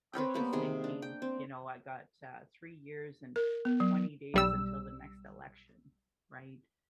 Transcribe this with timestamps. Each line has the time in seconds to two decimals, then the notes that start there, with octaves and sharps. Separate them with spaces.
0.13 C4 B4 C#5 G5
0.34 G3 A#3 B3
0.53 C3 D#3 G#4
0.84 D4
1.02 G5
1.22 C4
3.36 A#4
3.65 B3
3.80 F#3
4.34 B1 G3 E6